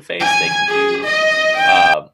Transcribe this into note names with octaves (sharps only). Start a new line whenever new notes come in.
G#5
G#4
D#5
G5